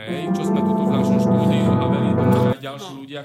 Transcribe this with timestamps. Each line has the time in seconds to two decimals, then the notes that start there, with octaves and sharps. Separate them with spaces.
0.07 E3 F3 F4
0.27 E3 G3 G4
0.47 G2 A3 A4
0.66 G2 A3 A4
0.86 G2 B2 B3
0.98 B3
1.07 G2 A3
1.26 B2 E3 B3
1.45 G2 C3 C4
1.66 B2 E3 B3
1.86 G2
1.92 A3
2.05 G2
2.18 B2 B3
2.25 G2